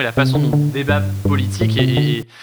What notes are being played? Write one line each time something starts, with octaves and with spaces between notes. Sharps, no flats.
C3
D3
D3
G2
G2
A2
C3
D3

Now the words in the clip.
et la façon dont le débat politique est, est- est-